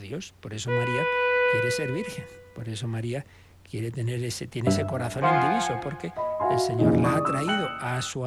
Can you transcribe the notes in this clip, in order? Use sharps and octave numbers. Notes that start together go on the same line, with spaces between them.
B4
G2 E5
F3 C5 F5 F#5 G#5 C6
D#5 B5
F#4 E5 F5 G#5 C6
F2 A#2 C#3 E3 G#3 D#4
D5 C#6 D#6
E6
G5 F#6 C#7 F#7